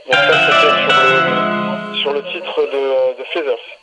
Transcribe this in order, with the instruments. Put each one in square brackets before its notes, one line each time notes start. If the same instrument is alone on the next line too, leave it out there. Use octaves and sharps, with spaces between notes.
[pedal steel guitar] D3 F5 G5
F3 E5 F#5
G#3 D5 E5
C4
D3 E5 F#5
F3
G#3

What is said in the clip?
Donc ça c'était sur le sur le titre de, de Feathers.